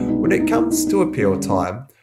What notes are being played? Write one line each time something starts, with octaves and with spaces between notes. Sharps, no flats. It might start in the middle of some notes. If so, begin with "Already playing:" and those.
Already playing: C2 B2 G#3 B3 D4
D#4
E4
D#4
E4
D#4
D#4
G2 D3 G3 C#4
C#4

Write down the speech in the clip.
when it comes to appeal time,